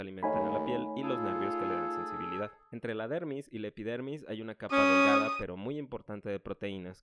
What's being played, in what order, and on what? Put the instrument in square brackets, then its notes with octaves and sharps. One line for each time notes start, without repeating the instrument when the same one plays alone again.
[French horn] D#2 [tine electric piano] A3 D#4 F5 [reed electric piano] C#5 G#5 B5
[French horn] F4 [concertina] G#4 A4
[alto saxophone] C#4 [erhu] D#6